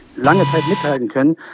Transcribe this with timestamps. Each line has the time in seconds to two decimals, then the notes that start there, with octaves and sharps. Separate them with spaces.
0.25 C#3 F3 B4 B5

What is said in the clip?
lange Zeit mithalten können.